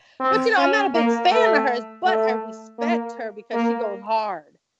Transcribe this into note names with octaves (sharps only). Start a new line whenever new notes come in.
C4
C#4
A#3
A3
A3
A#3
A#3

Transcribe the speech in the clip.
But you know, I'm not a big fan of hers, but I respect her because she goes hard.